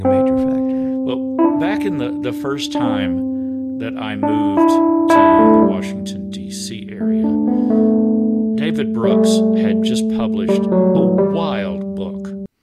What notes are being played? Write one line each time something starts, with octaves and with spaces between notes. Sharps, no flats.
C4
E4
D4
D4
C4
D4
E4
E4
D4
A3
G3
A3
D4
B3
A3
G3
A3
G3
F#3
E3
G3